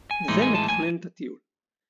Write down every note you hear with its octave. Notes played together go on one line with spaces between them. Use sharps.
G#5
A2 E3 G#3 D#4
G#5
A5
G#5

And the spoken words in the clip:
וזה לתכנן את הטיול.